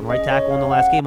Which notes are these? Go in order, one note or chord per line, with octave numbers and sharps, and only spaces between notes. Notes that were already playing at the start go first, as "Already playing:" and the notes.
Already playing: C#4 G#4
D#5
C#5
F5
F#5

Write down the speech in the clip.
and right tackle in the last game.